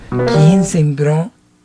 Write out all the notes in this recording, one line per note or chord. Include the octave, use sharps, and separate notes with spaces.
B2
B3
A#3
G3